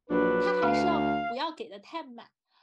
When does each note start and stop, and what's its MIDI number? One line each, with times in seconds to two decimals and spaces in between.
0.10 0.44 34
0.10 0.62 54
0.10 0.62 62
0.10 0.91 71
0.63 1.25 38
0.63 1.32 77